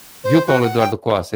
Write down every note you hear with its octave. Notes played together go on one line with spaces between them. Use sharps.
C5
F#4
F#5
G5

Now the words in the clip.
viu, Paulo Eduardo Costa?